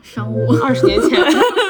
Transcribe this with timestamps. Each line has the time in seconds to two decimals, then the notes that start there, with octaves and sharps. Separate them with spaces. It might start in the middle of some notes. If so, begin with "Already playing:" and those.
0.18 A#2
0.34 C5
0.50 A#4
0.69 B2 C5
0.89 A#1